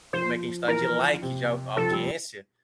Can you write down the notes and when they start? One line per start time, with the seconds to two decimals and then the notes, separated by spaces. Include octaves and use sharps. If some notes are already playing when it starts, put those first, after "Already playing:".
0.13 F3 C5
0.68 E3 A#4
1.22 C3
1.77 F3 A4
1.91 G3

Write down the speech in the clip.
como é que a gente está de like de audiência,